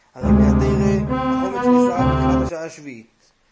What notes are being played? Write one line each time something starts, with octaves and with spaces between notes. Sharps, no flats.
D2 C3 G#3
C4
B3
D2 C3 C4